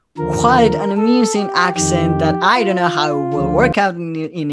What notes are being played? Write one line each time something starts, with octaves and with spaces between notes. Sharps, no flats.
D#2 D3 F3 A#4
A4
G4
F2 D#3 G4
F4
D2 D3 F3